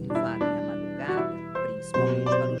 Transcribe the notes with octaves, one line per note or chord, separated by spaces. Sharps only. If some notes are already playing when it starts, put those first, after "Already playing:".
Already playing: E2 B2 G3
D4
E4
D4
F#4
E4
C5
B2 F#3 C4 G4 C5
D5
C5